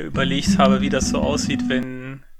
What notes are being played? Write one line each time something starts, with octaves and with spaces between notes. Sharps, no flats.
F3
G3
B3
B3
C4
B3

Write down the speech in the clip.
überlegt habe, wie das so aussieht, wenn